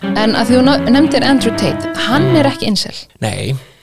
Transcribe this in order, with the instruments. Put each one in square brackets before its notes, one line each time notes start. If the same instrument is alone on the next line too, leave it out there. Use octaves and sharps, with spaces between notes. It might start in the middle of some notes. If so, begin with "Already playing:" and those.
[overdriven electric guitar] G3 [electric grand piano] C#4
[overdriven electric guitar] E3
[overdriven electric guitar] C#3 [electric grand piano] B3
[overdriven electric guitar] G2 [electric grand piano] C#4
[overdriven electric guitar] E2 [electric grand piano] C#4
[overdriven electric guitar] E2
G2
D#3
C#3
[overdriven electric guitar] A#2 [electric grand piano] E4
[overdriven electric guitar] G2
[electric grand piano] E4
[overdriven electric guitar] G2 [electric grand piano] D#4
[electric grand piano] E4
E4
[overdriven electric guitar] G2 [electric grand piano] E4
[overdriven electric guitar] G2 [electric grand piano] E4
[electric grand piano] E4